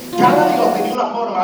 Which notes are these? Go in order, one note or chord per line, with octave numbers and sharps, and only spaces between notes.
F4
D#3 F#3 A#3 F#4